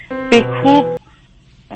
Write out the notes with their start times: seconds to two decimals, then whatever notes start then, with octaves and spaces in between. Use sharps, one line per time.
0.11 C4
0.36 B2
0.62 E3